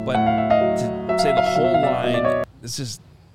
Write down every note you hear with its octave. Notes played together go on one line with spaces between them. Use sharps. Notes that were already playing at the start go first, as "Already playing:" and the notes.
Already playing: A2 F#3 E5
A2 F#5
F5
E5
D#5 F5
F#3
F#3 E5
F5
E5
F5
E5
B2 F5
E5
F5
D5 E5
B2 D#5
D5
C#5 D#5